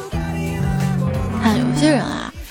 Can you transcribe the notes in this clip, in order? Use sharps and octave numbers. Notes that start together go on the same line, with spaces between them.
E2 E3
C#3 F#3
F#2 G#3
A3
D3 B3
D4